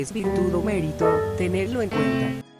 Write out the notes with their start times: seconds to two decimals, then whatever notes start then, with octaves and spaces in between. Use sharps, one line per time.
0.24 D#2 B2 G3
1.01 E2 G2 A4 D#5
1.91 C3 A3 C4